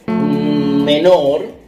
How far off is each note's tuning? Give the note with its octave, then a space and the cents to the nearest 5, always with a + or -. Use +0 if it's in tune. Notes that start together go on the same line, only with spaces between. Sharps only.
F3 +45 A3 +0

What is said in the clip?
menor,